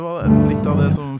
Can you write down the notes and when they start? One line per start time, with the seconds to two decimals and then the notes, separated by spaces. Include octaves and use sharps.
0.22 D2 G2 A#2 A3
0.63 G1 D#3 F#3